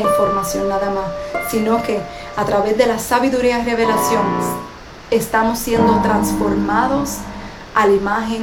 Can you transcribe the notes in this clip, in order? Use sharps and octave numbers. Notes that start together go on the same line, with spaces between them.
D5
F5
A#1 F2 D3 B5 C#6
G#1 D#3 G3 A#5